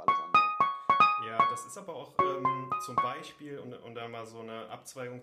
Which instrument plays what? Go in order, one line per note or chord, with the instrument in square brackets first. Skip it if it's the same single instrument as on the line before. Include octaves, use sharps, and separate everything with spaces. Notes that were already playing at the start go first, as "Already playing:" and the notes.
[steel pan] C#6
D#6
C#6
C#6
D#6
C#6
F#4 C#5 C#6
C6
D#6
C#6